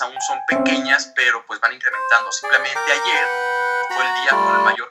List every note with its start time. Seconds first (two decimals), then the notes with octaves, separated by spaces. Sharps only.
0.16 G5 G#5
0.52 C4 C#4 E5
1.92 C5
2.43 G#4 D5
2.75 A#4 G5 A#5 D6
3.14 B4 F#5 G5
3.90 F#4 A#5 B5
4.31 G3 A3 F4 D5